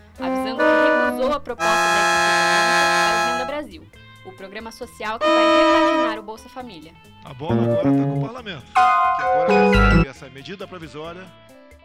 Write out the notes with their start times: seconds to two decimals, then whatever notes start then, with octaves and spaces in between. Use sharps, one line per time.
0.20 C4
0.59 D#4 B4 D5
0.94 B3
1.60 F3 E5 G#5
5.22 E4 D#5
7.49 A#2 A3
7.65 D5
7.84 C#3 C#4
8.05 D3
8.75 F5 F#5 C6 D#6
9.19 C5 F#5
9.48 G3 G#4 B4 F#5 D#7
9.73 G#1 E6 F6 B6
9.90 G#1 E3 F#3 E7